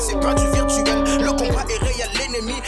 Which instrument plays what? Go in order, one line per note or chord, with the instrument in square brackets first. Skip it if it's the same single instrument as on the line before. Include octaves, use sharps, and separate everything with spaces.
[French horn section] C#4 [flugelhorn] D5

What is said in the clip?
c'est pas du virtuel. Le combat est réel, l'ennemi